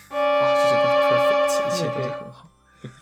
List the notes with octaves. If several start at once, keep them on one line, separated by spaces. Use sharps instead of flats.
C#4 D5